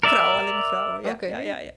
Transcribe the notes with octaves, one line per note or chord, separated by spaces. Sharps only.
A#4 D5 E5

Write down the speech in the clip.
Vrouwen, alleen maar vrouwen, ja. ja, ja, ja.